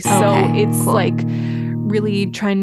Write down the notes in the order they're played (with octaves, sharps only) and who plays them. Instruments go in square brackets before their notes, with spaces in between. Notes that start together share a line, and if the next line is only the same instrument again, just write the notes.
[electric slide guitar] A#2 D#3 G#5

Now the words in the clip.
So Okay, it's cool. like really trying